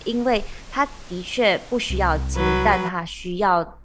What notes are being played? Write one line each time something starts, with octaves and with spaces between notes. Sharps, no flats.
C2
F#3 B4